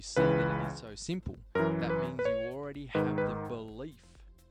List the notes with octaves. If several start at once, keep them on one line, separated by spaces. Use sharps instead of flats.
C#2 C#3 E3 B4
F#2 E3 A#4
B4
B4
C#5
G#2 D#3 B4
B4